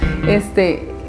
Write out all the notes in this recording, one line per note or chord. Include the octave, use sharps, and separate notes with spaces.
D#3 F#3
D#3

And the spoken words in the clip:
este,